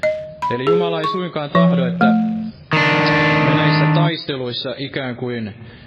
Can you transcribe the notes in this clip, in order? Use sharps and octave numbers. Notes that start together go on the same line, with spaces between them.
D#5
B5
G#4
C#6
F3
A3
D#3 D4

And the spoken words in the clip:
Eli Jumala ei suinkaan tahdo, että me näissä taisteluissa ikään kuin